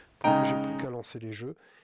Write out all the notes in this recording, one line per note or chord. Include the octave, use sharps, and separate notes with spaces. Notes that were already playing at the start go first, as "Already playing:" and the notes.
C#3 G#3 D#4 G5 A#5